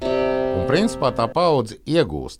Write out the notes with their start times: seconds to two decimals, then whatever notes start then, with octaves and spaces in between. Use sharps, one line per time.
0.02 C3 G3